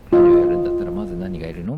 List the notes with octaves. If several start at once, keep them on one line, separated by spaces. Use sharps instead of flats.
F4 D#5